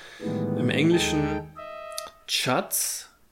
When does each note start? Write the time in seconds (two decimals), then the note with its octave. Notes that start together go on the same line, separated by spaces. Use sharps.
0.22 A2 D#3 E3 G3 G#3 B3
0.92 D#2 G#3 D#4 G#4 A4 G5
1.57 D#5 E5